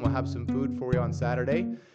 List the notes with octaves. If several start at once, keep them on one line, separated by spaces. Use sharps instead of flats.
F#2 C#3 C#4
B3
F#2 C#3 E3
D#3
A#3